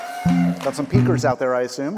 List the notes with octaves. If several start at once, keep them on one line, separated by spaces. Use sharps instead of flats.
F3 C4
B2 B3 D4